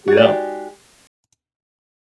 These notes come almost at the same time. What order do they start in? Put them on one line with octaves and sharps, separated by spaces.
F#4 D#4 D5 G4 G#3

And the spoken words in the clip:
cuidado.